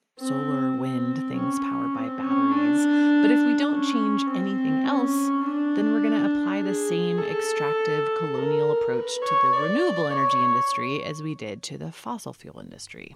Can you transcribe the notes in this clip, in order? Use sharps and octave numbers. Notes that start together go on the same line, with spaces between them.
C4
C4
C#4
C4
C#4
D4
C#4
C4
C#4
D4
G#4
A4
A#4
B4
C#5
D5
C#5